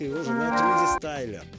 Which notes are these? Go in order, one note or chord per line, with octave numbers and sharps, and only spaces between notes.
A#4
A#3
D4 C5 G5
F4